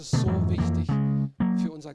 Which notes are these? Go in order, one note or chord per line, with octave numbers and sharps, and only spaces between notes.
B2 D3 G#3 A3
F2 G#2 E3 F#3
F2 E3 A#3
C#3 G#3
F#3 A#3